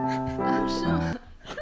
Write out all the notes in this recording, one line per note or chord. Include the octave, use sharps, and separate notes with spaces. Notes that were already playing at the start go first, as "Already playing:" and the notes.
Already playing: C3 A5
G3 C4 E4
E2